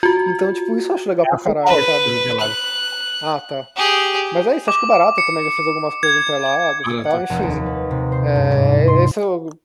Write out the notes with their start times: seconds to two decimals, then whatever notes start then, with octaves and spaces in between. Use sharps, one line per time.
0.03 F4 F#4
1.66 B4
2.40 F#6
3.76 G4 G#4
4.68 D6
5.18 C#7
6.03 G#6
7.05 F#5
7.30 F1
7.43 D#2
7.66 B4
7.91 C3
8.12 C5
8.36 G2
8.51 G#2
8.88 C6